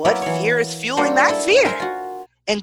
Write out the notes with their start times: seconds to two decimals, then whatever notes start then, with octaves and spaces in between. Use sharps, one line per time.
0.05 F#3 A#3 B3 E4
0.22 E3 C#5
0.97 G3 A#3 D4 F#4 C5 F#5
1.29 E4 A4
1.65 A#4 C5 E5 G#5 A#5
1.80 F4 F#4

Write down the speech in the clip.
what fear is fueling that fear and